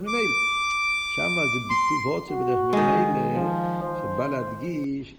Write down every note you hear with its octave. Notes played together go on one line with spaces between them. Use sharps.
D6
C6
F#4
D#3 G#3
F3
C5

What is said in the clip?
ממילא. שם זה ביטוי ועוד של בדרך ממילא, שבא להדגיש